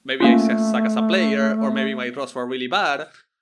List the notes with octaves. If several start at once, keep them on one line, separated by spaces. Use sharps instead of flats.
A3 A#3 C#4 F4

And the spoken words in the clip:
Maybe I just suck as a player, or maybe my draws were really bad.